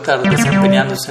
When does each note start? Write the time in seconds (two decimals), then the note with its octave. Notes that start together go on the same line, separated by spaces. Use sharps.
0.24 G3
0.31 D3
0.38 A#3
0.45 C#3
0.52 G3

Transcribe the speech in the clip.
estar desempeñándose